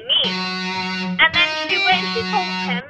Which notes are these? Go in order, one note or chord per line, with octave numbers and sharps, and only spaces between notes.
F#3
D#4
G4
F#3